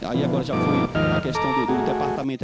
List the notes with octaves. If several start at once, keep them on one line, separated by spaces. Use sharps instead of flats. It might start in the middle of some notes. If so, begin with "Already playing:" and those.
B2 D3 E3 F3
G2 B2 F3 A3 D#4 D6
D#2 G#2 D#3 F3 D#5 F6
A4 A#5 D6
A3 F#4 G#4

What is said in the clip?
é, aí agora já foi a questão do, do, departamento